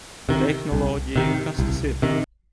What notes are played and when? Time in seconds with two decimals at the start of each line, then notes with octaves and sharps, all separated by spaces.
0.29 C3 D#3
0.72 C2
1.16 C3 D#3
1.59 C2
2.02 C3 D#3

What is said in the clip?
tehnoloģija. Kas tas ir?